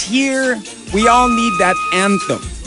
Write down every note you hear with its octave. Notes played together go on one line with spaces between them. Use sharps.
D#6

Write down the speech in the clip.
here, we all need that anthem,